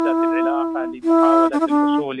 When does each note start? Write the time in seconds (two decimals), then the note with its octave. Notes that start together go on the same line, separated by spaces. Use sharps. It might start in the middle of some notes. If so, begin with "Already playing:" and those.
Already playing: E4
1.04 E4
1.53 D4
1.60 E4
1.68 D4